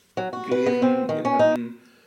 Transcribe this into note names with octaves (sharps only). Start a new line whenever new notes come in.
F#3
F#4
B4
B3
C4
D#3
C#4
D#4